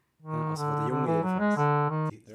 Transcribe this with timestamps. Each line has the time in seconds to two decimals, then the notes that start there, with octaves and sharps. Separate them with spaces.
0.22 D#3
0.56 D3
0.89 D3
1.06 E3
1.23 F#3
1.39 G#3
1.57 D3
1.90 D#3